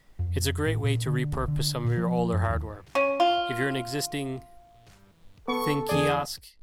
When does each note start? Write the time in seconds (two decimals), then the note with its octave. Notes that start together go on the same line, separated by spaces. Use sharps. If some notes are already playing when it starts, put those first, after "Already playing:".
0.19 F2
0.66 A1
0.84 A#2
1.06 D3
1.36 B1
1.48 D3
1.84 A#2
1.97 F3
2.33 F#2
2.49 D#2
2.95 C#4
3.20 F4
5.48 B3 A4 C#6
5.89 E2 G#4 D5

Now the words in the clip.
It's a great way to repurpose some of your older hardware. If you're an existing Thin Kiosk